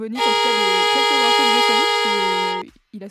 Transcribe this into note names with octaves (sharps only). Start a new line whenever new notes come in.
G#4 A#4